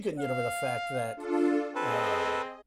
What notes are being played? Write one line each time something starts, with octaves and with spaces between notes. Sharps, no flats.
F5
D4 F4 A4
C4 G#4 A4 B4 D#5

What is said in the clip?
couldn't get over the fact that um,